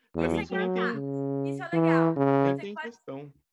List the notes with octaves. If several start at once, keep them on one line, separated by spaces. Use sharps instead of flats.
E2
F#3
C#3
E3
C#3